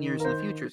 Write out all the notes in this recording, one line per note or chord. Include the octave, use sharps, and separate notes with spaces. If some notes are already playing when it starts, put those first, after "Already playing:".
Already playing: D#3
A#4
C5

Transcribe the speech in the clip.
years in the future is